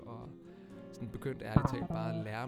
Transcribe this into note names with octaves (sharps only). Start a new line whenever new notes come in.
C#3
C3
C#4
F3
E3